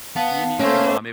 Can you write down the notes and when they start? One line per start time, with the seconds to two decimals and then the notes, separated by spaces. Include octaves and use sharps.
0.16 B3 F5 A5
0.59 A3 A#3 C#4 C5